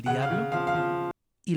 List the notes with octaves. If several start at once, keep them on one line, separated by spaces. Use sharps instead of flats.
C#3 F#5
F5
C#3
F3 F5
F5
F3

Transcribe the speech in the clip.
diablo y